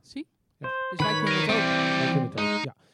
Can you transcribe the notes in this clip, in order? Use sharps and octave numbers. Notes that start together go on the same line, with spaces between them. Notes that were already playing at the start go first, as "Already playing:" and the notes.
C5
D#3 B4 C#5 B5
A#4 D#5
E3 G3 C4 D5
G#3 D#4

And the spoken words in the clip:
Zie? Ja. Dus wij kunnen het Ah. ook. Wij kunnen het Ja. ook, ja.